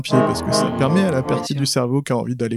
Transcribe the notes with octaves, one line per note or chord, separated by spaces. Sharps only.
C3 D#3 G#3
E2
C3 D#3 G#3
F2
D3 F3 A#3
F2
D3 F3 A#3